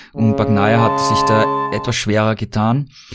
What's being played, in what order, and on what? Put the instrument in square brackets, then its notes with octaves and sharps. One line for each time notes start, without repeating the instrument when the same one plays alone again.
[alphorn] C#3
[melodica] G#3 A5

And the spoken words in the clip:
Und Bagnaia hat sich da etwas schwerer getan.